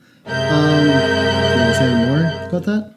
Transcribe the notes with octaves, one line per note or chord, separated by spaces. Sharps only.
F#2 C3 G#3 A#4 E5 G6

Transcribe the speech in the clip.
Um do you want to say any more about that?